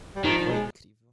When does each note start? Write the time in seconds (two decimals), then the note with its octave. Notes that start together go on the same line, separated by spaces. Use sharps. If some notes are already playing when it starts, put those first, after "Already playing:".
0.16 G3
0.24 D#3 F3
0.50 G#3